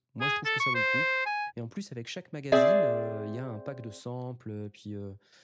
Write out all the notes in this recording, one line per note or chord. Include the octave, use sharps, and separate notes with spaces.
G#4
A4
C#6
C5
G#5
C4 G#4 D5 E5